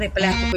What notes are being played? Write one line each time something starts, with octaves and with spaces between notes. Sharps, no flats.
F#3
A#3